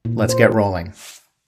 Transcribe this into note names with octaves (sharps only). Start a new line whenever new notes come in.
A#2
C5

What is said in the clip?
let's get rolling.